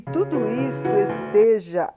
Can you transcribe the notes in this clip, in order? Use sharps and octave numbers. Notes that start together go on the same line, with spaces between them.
C#3
E3 B3 F#4 B4
C#3
E3 B3 F#4 B4
D2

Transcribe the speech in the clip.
tudo isto esteja